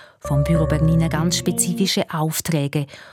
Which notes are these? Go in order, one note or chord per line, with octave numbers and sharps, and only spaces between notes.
C#2 D5
D5
B2 C#5
C3
F3
A#3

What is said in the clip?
vom Büro Bernina ganz spezifische Aufträge,